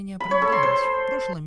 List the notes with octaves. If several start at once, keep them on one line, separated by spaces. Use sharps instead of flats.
B5
C#5
A4
C6
C5